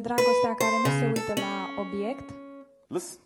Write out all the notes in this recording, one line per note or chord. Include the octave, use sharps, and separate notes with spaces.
B4
C5
C#3
A4
C#4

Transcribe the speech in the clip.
dragostea care nu se uită la obiect. Listen